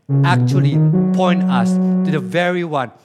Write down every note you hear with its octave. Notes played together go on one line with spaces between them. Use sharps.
C#3
B2
C#3
D#3
F#3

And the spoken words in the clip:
actually point us to the very one